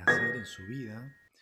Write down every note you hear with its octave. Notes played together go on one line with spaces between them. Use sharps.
G#6 A#6